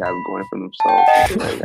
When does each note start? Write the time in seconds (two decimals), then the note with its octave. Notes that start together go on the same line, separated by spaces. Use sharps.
0.06 B5
0.80 A5
0.89 G5
0.98 F#5
1.08 D#5